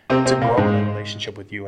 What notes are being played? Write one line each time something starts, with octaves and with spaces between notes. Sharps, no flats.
C3 C4
C3 C4
A#2 A#3
G#2 G#3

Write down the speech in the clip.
to grow in their relationship with you.